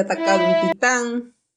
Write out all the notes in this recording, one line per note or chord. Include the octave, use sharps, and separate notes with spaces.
E4